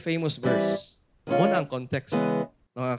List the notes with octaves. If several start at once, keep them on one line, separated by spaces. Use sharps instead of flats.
E3 G3 C4 E4
D#3 G#3 C#4 F4
C#3 E3 G#3 B3